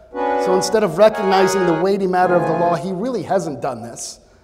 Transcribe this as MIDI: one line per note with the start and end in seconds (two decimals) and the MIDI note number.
0.13 0.73 59
0.13 0.73 61
0.13 0.73 62
0.13 0.73 66
0.13 0.73 71
0.73 1.09 58
1.12 1.81 68
1.12 1.81 70
1.12 1.81 73
1.12 1.81 78
1.12 1.81 80
2.20 2.73 49
2.20 2.73 52
2.20 2.73 57
2.20 2.73 65
2.20 2.73 80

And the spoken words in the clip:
So instead of recognizing the weighty matter of the law, he really hasn't done this.